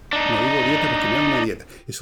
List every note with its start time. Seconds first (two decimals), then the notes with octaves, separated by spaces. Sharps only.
0.13 D4 D#4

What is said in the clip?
No digo dieta porque no es una dieta, es